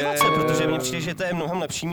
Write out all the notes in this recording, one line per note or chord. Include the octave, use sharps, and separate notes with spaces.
D#3 C#6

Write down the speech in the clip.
motivace? Protože mně eh, přijde, že to je mnohem lepší mít...